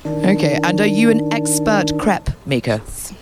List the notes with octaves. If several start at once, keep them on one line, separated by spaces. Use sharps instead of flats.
D#3 D4